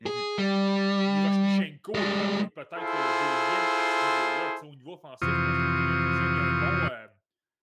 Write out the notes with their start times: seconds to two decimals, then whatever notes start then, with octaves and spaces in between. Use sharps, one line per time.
0.06 G#4
0.38 G3
1.95 G3 G#3
2.77 E4 F4 G#4 A4 C5
5.22 F2 C3 E3 F4 C#6 D#6